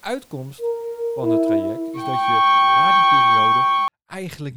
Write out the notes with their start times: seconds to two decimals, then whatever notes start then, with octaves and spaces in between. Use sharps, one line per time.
0.59 A#4
1.23 E4
1.99 G5 C#6